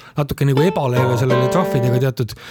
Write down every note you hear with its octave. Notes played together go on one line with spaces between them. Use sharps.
A4
C2 G#2 A#4
G3 A3 C5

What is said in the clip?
natuke nagu ebalev ja seal oli trahvidega teatud